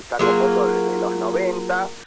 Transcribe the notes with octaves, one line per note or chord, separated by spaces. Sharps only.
F#3 A#3 F4 G#4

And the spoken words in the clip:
y saco fotos desde los 90